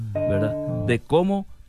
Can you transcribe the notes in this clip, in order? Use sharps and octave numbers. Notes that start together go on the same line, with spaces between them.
D3 D#5
D3
D3
F2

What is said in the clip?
¿verdad? De cómo